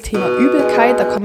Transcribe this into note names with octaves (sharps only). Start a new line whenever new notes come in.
B2
G#3
G#3